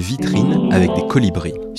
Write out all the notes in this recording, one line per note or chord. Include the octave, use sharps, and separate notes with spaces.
D3 F#3
A3 C4
G3 B3
F#3 A3
G3 B3
A3 C4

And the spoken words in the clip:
vitrine avec des colibris. Ils